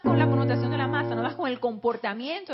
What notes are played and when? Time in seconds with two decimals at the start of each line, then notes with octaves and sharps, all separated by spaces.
0.04 A#2 C#4